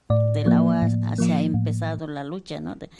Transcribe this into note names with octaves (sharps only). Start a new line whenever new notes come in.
A2 D5
F3 A#3
A2
F3 A#3
A2